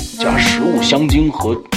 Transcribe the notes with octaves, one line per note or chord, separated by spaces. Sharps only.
A#3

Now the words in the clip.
加食物香精和